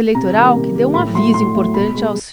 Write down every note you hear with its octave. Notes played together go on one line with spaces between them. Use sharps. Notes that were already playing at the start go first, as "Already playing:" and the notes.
C3 A#5
D#3 G3 A#3
C3
D#3 G3 A#3
A2 B5
F#3 A3 C6
A2 C6
F#3 A3
B2 B5
G#3